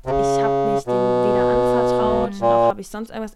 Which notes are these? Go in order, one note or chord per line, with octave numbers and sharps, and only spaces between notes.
C3
C#3
B2
A#2